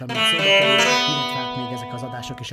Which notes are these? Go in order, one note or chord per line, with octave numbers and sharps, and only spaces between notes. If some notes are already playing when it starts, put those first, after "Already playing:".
A#3
A3
G3
A3
A#3
B3